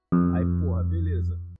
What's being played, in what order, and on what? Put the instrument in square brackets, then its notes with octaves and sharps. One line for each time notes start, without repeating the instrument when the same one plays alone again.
[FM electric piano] F2